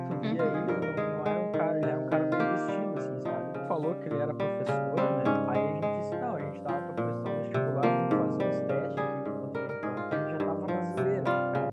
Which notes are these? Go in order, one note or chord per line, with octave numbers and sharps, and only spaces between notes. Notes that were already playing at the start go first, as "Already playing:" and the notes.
Already playing: C3 F3
G2
D#3 F4
G#4
G2 A#4
A#4
G#3 G#4
G#3
D#3
C3
D#3
F4
A#3 G4
G3
C3
F3 D#4
C#3
G3
A#2
G3
C#3
G3 C4
G#2 C#4
G#3
G#3
F3
G2
F3 C4
A#2
G3
C3
F3 A#3
G#2
G3
C#3
G3 G#4
G#2
G3 A#4
A#4
G#2 G#4
F4
D#3 G4
G2
F3
C3
G3 F4
C#3